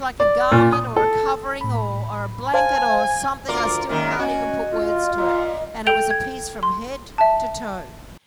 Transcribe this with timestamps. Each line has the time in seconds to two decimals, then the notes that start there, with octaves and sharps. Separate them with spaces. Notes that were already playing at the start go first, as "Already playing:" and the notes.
0.20 D5
0.52 A#2
0.72 D#6
0.96 A4
1.61 A2 B5
2.54 C5 F5 G#5 A5
3.49 D2 F4 A#4 D5 D6
3.89 F#2 A#2 D#3 G#3 A#3 A#4
4.19 C#4 F#4 D#5 G#5
4.73 F4
5.18 A#2 D#5
5.87 A4 G5 G6 D7 F7 G7
6.10 G#6
6.63 C6
7.18 E5 A5